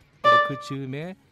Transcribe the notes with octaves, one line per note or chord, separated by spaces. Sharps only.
D5